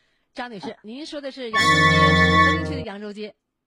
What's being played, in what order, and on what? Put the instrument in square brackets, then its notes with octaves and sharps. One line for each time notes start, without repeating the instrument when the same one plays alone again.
[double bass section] F2 D#3 [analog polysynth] C#6 A6 B6